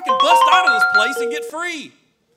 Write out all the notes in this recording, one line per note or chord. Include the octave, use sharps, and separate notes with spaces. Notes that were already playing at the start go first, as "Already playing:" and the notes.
Already playing: F#5
C5 C6
C#6
C5 A#5
C6
F#5 C#6
F6
F#5
F6
F#5 F6
A#4